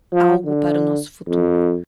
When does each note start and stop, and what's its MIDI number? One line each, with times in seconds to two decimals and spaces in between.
0.13 0.34 53
0.45 0.98 50
1.28 1.78 41